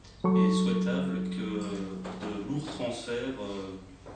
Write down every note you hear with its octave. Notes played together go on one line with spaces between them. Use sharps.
F#3 A4 C#6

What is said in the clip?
et souhaitable que de lourds transferts,